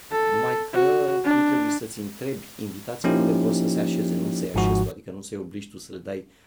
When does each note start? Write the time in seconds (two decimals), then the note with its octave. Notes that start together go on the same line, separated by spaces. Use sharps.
0.11 A4
0.73 F#4
1.24 D4
3.04 F3 A#3 C#4 D#4 E4 G4
4.55 G#1 G#2 F3 F#4